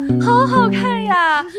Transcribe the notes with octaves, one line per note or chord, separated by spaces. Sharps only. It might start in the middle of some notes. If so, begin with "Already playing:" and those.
Already playing: C#4
B2
G3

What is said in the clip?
好好看呀。